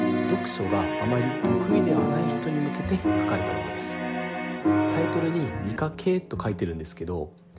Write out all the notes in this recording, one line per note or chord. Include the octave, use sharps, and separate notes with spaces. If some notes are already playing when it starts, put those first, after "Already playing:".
Already playing: G#2 B2 F#3 B3 F4
D#3 G#3 D#4 F#4
F#2 A#2 F#3 A#3 D4 F4
G#2 B2
D#3
A#2 D3
F#3 B3 D4 F4
G#2 F3 G#3 D#4 F#4
F3 B3 D#4 F#4
G#2 D3 F3 G#3 D#4 F#4
D#3 A#3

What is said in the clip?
読書があまり得意ではない人に向けて書かれたものです。タイトルに理科系と書いてるんですけど